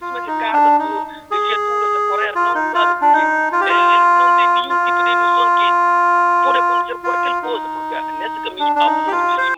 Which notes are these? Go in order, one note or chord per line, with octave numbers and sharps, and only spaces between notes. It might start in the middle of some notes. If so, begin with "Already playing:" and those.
F4
D#4
D4
D#4
G#4
F4
D#4
F4
D4
D#4
F4
G4
F4
F4
F4
D#4
D4
D4
D#4
G4
F4
C5